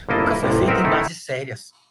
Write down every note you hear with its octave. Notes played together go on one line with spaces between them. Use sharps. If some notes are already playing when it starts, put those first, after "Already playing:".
G1 A#3 E4 D#5 A5
A1 E2 C3
C4 A#4 D#5 E5 F#5
A3 D#4 E4